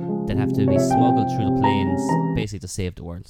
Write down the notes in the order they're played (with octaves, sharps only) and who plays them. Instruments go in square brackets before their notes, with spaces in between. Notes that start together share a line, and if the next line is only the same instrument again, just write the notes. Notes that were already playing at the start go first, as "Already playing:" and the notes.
Already playing: [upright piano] C#3 F3
G#3
C3
C3
C#5
F3 E5
G5
C4
G5
C3
C3
G#3 A#5
C#4
E3 A#5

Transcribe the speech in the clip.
that have to be smuggled through the planes basically to save the world.